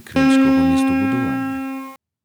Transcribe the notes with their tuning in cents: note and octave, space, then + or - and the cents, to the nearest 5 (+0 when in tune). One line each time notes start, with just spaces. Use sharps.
C4 +35